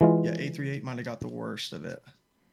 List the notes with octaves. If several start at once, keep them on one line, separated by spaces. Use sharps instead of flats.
E3 G#3 F4